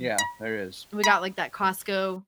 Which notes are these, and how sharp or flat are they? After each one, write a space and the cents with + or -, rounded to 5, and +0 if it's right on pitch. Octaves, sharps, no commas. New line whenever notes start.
B5 -45
B5 -30